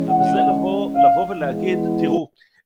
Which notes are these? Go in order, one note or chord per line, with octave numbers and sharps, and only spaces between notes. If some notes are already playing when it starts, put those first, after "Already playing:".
Already playing: E3 G#3 C#4
F#5
F5
E3 G#3 B3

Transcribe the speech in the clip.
וזה לבוא, לבוא ולהגיד, תראו,